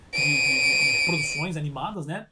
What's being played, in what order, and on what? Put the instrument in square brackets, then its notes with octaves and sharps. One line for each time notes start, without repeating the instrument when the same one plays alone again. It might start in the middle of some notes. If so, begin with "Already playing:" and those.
[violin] D7 D#7